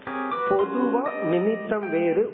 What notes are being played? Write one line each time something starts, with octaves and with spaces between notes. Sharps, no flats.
C4 G4 G#4 A#4 C#5
F#4 B4 D6
C#4 F4 F#4 A#4 C6
G4 A4 D#5
G5